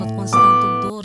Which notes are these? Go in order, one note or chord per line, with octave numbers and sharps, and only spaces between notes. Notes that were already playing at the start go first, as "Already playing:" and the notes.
Already playing: A2
B3 D6